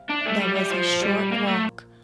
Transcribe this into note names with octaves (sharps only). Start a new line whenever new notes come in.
D4
A3
G3
G3
F3
G3
A#3
A3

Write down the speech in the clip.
that was a short walk